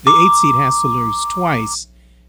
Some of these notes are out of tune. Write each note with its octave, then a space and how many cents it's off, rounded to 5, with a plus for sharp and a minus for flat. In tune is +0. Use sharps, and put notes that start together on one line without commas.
A#5 +0 D6 +0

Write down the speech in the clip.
the eighth seed has to lose twice.